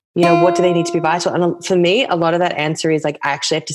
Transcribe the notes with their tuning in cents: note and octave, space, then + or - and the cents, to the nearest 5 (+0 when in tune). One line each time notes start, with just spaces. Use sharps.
F4 -30